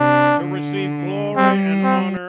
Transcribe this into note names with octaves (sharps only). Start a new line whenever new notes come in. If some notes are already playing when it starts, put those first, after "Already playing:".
Already playing: C3 D4
D3
G3 C4
C4